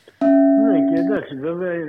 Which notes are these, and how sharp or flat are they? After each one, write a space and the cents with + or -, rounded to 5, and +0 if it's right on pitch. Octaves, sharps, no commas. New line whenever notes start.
C#4 +5 E5 +10